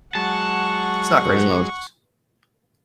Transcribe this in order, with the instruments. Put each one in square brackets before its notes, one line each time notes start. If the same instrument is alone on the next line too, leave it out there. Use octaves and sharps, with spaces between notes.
[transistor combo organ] F#3 G#3 [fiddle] F#5 C#6 [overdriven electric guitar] A5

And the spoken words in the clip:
It's not crazy. else?